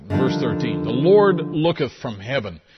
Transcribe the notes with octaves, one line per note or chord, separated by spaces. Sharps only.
D3 D#3 F3 G3 D4